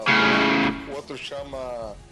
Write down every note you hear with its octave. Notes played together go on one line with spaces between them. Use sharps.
A2 C#3